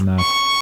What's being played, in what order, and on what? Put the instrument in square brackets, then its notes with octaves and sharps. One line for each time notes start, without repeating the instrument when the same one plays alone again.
[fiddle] C#6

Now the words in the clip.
на